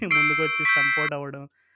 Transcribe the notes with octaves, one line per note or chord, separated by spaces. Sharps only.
C#6 E6 G6 C7 D7
C#6 E6 G6 B6